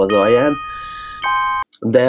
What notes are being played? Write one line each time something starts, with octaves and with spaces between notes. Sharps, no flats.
D#6 A#6 D#7 G7
G#5 C6 G6 C#7 G7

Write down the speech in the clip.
az alján, de